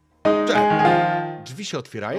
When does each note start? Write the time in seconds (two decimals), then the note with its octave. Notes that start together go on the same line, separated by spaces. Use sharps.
0.25 G#3 D#4 D#5
0.55 G#3 G#4
0.70 D#3
0.79 G#4
0.85 F3 F4